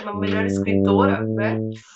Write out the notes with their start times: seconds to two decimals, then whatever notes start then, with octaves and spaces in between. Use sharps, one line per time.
0.15 G2
0.66 G2
1.17 A2